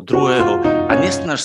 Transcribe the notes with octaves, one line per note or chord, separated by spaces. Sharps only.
F#4
F4
D#4
C#4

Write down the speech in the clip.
druhého a nesnaž